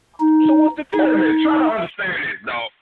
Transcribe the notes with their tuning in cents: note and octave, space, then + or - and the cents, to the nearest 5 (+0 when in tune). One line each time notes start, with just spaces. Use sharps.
D#4 +5
D#4 +25